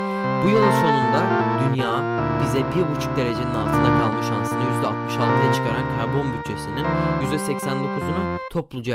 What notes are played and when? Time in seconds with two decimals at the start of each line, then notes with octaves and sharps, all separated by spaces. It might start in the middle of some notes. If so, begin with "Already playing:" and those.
Already playing: G3 C5
0.24 C3
0.62 A3 A#4
0.89 A4
1.02 A#2
1.14 G4
1.30 F4
1.40 A#2 E4
1.78 A#2 G4
1.92 F4
2.18 D2 E4
2.57 C3
2.96 D2
3.35 D2
3.66 E4
3.73 A#2 D4
4.12 A#2
4.51 A#2
4.90 A#2
5.22 A4
5.29 C3 A#4
5.68 D2
6.07 D2
6.45 D2
6.84 E3 C5
7.23 G3
7.62 G3
8.01 F2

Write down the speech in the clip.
Bu yılın sonunda dünya bize 1,5 derecenin altında kalma şansını %66'ya çıkaran karbon bütçesinin %89'unu topluca